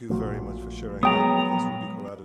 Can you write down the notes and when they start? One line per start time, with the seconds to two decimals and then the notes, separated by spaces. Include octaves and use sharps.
0.10 A#1 A#2 F3 A3 F#4
1.03 F#3 G#3 B3 C#5 G5 A#5 D#6